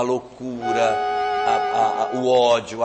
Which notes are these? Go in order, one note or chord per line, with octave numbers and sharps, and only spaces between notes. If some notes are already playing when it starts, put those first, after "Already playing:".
G#4 F#5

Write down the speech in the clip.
loucura, a, a, a, o ódio,